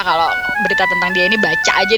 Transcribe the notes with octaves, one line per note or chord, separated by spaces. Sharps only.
E5
F#5
F#5
G#5
A5
B5
A5
A5
F#5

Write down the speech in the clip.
kalau berita tentang dia ini baca aja